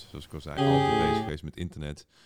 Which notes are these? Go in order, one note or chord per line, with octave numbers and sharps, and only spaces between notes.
C#3 G4 G#4
A2